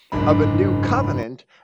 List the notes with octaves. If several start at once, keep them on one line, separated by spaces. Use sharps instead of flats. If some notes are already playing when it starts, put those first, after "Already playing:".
F#1 G#2 D4 B5